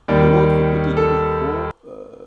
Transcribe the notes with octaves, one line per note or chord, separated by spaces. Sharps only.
D#2 D#3 G3
A4